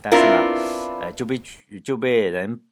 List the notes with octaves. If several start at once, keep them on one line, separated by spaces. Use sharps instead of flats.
B3 C4 D4 E4 F4 A#4